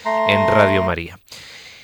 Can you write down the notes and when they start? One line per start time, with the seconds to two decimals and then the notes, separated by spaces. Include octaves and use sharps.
0.05 A3 A#5 C6